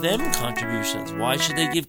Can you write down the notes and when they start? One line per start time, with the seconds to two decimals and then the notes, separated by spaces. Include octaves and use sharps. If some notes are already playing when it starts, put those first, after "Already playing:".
Already playing: E3
0.19 A3 F#4
0.57 F#4
0.62 C#4 E4
1.06 E3
1.40 E4
1.50 B3 F#4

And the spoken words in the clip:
them contributions. Why should they give